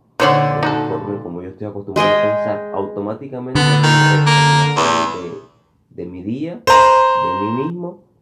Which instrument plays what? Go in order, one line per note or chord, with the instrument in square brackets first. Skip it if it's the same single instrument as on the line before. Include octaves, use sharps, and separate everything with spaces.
[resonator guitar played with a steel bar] A#2 D3 [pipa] B3 C#5 F#5 [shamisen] D#4 C5
[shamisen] D#4 F#4 A4
[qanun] G#3 G#4 D#5 G5
[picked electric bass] D3 [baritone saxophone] B3
[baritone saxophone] D#3
A#3
E2
[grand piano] C5 A#5